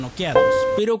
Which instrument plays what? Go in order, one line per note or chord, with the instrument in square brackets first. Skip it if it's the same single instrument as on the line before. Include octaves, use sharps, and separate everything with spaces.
[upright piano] C5